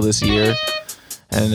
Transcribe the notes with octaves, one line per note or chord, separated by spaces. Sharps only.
D5
F#4
E5
F#4
D#5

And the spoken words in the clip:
this year, and